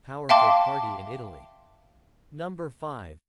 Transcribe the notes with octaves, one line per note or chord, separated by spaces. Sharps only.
E5 F5 G5 A5 C6 D6